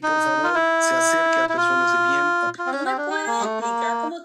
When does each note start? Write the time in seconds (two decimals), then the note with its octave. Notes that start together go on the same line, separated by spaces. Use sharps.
0.03 D#4
0.43 F4
0.55 E4
1.49 E4
1.57 F4
2.59 F4
2.66 C4
2.72 C#4
2.85 C4
2.98 D4
3.10 D#4
3.27 A#3
3.40 G#3
3.44 A3
3.61 A#3